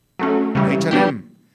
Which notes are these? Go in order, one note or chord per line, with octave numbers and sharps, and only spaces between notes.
F#3 A3 C#4
C#3 E3 G3
G3 B3 D4 G4